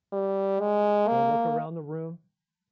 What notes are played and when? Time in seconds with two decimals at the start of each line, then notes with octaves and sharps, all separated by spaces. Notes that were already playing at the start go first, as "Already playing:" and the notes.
0.13 G3
0.60 G#3
1.08 A#3